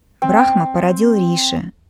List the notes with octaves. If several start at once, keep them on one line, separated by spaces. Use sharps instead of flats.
C4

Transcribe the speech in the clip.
Брахма породил Риши,